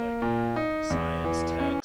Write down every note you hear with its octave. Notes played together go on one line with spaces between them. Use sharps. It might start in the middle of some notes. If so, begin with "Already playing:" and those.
Already playing: A#3
A#2
D#4
E2
E3
C#4